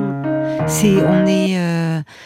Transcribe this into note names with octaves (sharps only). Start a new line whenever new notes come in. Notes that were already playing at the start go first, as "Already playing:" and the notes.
Already playing: C#3
D#4
D#2
D#4